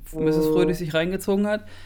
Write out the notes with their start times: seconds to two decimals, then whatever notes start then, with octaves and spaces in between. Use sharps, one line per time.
0.15 D#3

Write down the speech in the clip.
Mrs. Fröhlich sich reingezogen hat.